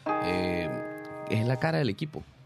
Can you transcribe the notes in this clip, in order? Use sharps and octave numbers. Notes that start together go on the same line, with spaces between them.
D#3 G#4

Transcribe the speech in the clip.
Eh, es la cara del equipo.